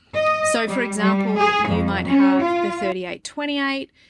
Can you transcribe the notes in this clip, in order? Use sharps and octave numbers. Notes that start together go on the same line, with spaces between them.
D#5
G3
G3
G#4
F2
C#4
F4